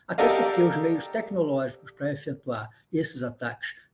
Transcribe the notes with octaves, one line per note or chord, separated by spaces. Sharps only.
G4 A4 A#4 D5 D#5 F5